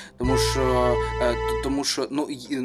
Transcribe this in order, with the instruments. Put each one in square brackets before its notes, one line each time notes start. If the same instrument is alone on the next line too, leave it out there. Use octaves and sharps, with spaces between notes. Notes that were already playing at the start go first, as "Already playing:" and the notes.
[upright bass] A#1 [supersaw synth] A4 B5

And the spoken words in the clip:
Тому що, е, тому що ну,